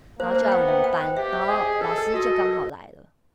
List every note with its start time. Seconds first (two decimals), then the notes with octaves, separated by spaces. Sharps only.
0.19 A#3 C5
0.36 C5
0.51 B3 G5
0.68 E5
0.84 G5
1.01 C5
1.17 G4 E5
1.33 E5
1.48 G#4 D#5
1.65 D#5
1.81 A4 A#4
1.98 A#4
2.14 F#4 D#5
2.29 A#4
2.46 A#4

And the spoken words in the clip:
然后就来我们班，然后老师就刚好来了，